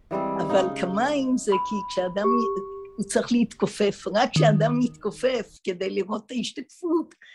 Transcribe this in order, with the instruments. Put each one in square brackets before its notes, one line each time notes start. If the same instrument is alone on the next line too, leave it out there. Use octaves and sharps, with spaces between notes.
[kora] E3 G3 G#3 C4
C#3 D#4
[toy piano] B5
G4
[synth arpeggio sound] D#3